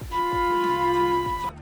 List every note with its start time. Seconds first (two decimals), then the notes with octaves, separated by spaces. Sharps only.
0.12 F4 B5